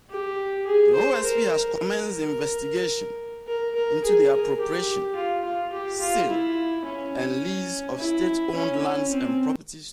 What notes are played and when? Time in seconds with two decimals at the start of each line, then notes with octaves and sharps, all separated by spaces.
0.10 G4
0.67 G#4
0.95 C5
1.23 A#4
1.51 A#4
1.79 A#4
3.48 A#4
3.76 A#4
4.04 G#4
4.32 A#4
4.61 G4
5.16 F4
5.45 F4
5.73 G4
6.01 F4
6.29 E4
6.85 C#4
7.98 E4
8.55 C#4
8.82 C#4
9.11 C4